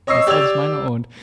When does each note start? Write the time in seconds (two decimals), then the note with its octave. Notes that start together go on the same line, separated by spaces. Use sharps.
0.07 C#5 D#5 C#6 E6 C7
0.27 G4 D5 E6 G#6 F7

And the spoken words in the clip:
Weißt du, was ich meine? Und